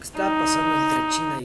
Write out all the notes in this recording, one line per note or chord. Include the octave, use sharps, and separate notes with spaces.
D#4